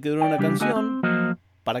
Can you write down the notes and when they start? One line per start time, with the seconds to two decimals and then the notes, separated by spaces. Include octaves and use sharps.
0.21 D5 G5
0.38 C#3 G3 D4 G4
0.60 D3 A3 F#4 G#4 D#5 G#5
0.76 C4
1.03 F3 F#3 A#3 F#4 C5 D#5